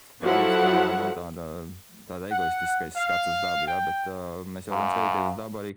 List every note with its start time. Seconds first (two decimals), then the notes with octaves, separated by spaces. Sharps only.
0.23 F3 F#3 E4 A4 F#5
2.31 F#5
2.96 F5
3.67 G5
4.71 F#2 F5